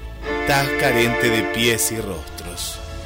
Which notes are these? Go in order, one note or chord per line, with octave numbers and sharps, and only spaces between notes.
D4 F4 A4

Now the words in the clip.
está carente de pies y rostros.